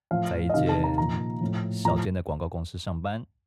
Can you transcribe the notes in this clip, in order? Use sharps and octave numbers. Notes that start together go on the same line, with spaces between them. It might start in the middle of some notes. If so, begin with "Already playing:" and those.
A2 F3 F5
D#5
C3 D#3 F5
A5
A#5
A#2 F3 A#5
A2 F3
A2 F3 A#5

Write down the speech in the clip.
在一间小间的广告公司上班，